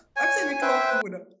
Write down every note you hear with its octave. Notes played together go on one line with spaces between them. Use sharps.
C#5 G#5
B4 C5 E5 G5